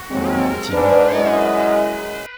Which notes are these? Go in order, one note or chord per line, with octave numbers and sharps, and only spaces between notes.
D#2 F#3 G#3 C4
G#2 D4 B4
F#2 G#3 E4 G#4 A#4 D#5